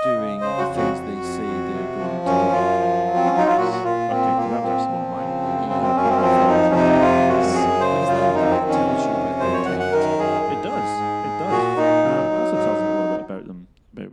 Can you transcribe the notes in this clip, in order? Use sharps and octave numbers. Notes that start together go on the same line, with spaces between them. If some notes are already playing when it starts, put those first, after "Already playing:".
Already playing: D#5
C#3
C#3 C5
F#4
F2
F#4
F2
F2
F2
C3
F3
F#2 C#4
F#2 F4
F3
F#3
C4
C#4
F#3
D#4
F4
A#2 F#4
F#4
A#2 F4
A#2 C4
A#2 A#3
A#2 C4
F3
C#3
F#2
F#2 C4
C4
F#2 C#4
A#3
C4
C#4
F3 C4
F2 D#4
C#4
C3 D#4
F2 F4
F#2 F#4
F#2 G#4
C#3 C5
F#2 F4
F2 D#4
C4
D#3
C#4
C3
F2
F#2 C5
C#5
F#2 F#5
F#5
D#3 A#4
F#2 G#4
G#2
G#2
G#2
G#2
A#2 F#4
A#2 D#4
F#3
F#3
G#2
F#3